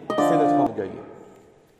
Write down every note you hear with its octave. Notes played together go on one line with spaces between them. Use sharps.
D#5
D3 F3 D5